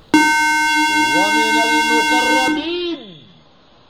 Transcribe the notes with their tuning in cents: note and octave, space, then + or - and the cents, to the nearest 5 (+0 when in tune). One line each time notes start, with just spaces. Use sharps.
D#4 -25